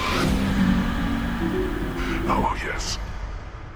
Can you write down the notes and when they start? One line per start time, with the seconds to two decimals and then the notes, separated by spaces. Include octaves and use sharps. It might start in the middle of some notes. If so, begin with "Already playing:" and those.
0.14 D#3 G3 C4 F4
0.56 F#3 A#3 C#4
0.98 F3 A#3 C#4
1.40 F#3 B3 D4 E4
1.53 F#4
1.61 F4
1.82 E3 G#3 C4
1.95 F4
2.09 E4
2.23 D#3 G3 C4 F4